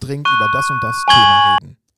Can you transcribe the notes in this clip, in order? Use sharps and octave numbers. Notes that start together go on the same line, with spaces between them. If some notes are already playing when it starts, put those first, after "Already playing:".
C#6 F#6 D#7
G#5 C#6 G#6 F#7